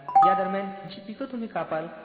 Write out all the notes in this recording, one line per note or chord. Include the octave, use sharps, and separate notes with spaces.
B5
G5
D#6